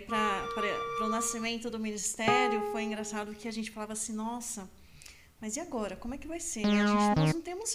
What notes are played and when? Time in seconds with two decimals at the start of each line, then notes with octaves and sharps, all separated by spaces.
0.10 A#4 D6
2.28 G#4
6.64 G#3
7.16 D#3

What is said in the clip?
para o nascimento do ministério, foi engraçado que a gente falava assim: nossa, mas e agora? Como é que vai ser, né? A gente, nós não temos